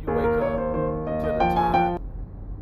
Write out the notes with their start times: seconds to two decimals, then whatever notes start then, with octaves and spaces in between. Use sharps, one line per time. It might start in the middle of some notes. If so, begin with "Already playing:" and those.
0.07 D#2 G#4
0.24 A#4
0.41 D#2 C#5
0.58 C5
0.74 D#3 C5
1.07 D#2 D#5
1.24 D#5
1.40 F3 G5
1.56 G#5
1.74 F3 G5